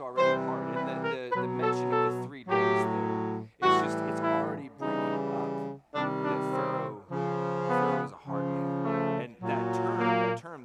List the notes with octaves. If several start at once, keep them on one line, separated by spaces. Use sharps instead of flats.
C3 E3 G3 C5
B4
A#4
B2 F#3 B4
A4
A4
A2 F#3 G4
A2 E3 G3 F#4
E4
C#3 E3 G3 D#4
C3 D#3 G3 D4
D4
C4
C#3 F3
B3
C#3 F3
A3
A#2 F#3
A#3